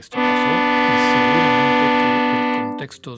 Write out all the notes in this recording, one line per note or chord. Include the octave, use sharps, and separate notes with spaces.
B3 D4